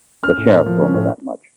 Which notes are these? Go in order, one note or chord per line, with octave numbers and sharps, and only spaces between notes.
C#4 F6
A2
A#3
F3
C#4
A2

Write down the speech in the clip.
The sheriff told me that much.